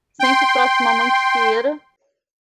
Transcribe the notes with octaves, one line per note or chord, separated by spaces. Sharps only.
G5 C6